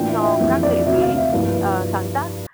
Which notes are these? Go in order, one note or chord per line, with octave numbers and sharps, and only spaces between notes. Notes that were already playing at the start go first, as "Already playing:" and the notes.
Already playing: A2 E3 A#3 D4 F4 G5
E5
E5
F2 E3 G3 A#3 E4 E5
D5
D2 C3 G3 E5
F5
E5
G2 F3 A#3 E4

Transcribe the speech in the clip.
cho các nghệ sĩ uh, sáng tác